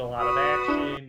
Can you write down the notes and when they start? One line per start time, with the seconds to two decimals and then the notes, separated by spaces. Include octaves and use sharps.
0.17 F#4 B4 D#6
0.68 D4 E4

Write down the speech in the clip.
a lot of action.